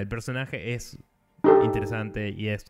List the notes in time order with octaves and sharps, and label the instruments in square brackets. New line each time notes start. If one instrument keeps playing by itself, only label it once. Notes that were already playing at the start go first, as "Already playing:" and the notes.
[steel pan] D#4 G4 A4